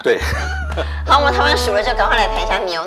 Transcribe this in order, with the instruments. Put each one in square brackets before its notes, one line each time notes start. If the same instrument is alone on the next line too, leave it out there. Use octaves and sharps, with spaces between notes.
[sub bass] D2
[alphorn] B3
[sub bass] D1 [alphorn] A3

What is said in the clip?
对，好，我们谈完鼠了，就赶快来谈一下牛。